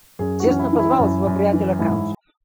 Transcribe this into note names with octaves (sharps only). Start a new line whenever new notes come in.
F#2 G#4
F#4
E3 C#4
E4
E3
E4
C#4
F#2 E4
F#2
E3
G#2 E4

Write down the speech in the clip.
Естественно, позвал своего приятеля Камцу.